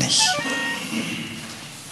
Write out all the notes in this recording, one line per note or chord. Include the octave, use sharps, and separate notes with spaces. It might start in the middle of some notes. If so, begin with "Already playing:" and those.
A5
F#5
D5
A#5